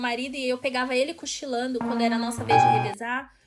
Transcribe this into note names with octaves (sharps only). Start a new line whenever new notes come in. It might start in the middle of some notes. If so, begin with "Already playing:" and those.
A#3
A2
B2 G5 G#5